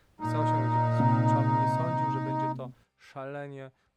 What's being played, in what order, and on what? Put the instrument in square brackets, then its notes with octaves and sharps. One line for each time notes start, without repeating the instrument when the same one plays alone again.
[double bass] A#2 [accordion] D#4
[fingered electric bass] C3 A#3 C4